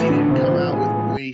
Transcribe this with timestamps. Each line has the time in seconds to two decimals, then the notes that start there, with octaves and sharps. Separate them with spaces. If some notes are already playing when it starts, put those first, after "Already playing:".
Already playing: A2 E3 B3
0.10 D3 D4
0.31 C3 C4
0.51 F3 F4
0.73 G#3 G#4